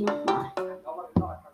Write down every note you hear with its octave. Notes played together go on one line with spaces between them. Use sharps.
D3
G4
F#3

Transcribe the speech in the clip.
nochmal.